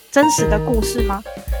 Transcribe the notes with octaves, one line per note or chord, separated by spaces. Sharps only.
A#5
D#3
G4
G4